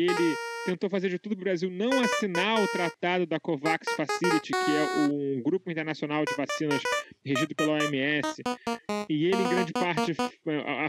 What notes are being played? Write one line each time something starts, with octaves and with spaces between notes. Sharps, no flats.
G#4
A#4
B4
B4
D5
B4
A#4
G#4
A#4
G#4
A#4
G#4
F#4
B4
D5
A#4
B4
D5
D#5
D#5
D5
D#4
B3
A#3
G#3
A#3
B3
A#3
B3
A#3
B3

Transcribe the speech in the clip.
ele tentou fazer de tudo para o Brasil não assinar o tratado da COVAX Facility, que é um grupo internacional de vacinas regido pela OMS, e ele, em grande parte, a